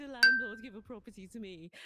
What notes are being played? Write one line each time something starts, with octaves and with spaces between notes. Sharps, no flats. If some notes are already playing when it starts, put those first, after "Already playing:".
G6